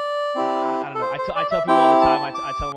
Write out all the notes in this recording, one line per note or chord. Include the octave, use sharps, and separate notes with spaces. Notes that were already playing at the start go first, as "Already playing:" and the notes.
Already playing: D5
C4 E4 G4
A4
C5
C5
D5
E5
C4 E4 G4 G5
A5
D6